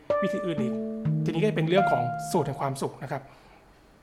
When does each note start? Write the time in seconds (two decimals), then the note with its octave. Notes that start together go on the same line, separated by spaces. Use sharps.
0.10 D5
0.58 A3
1.05 D#3
1.78 F5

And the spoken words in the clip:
วิธีอื่นอีกทีนี้ก็เป็นเรื่องของสูตรแห่งความสุขนะครับ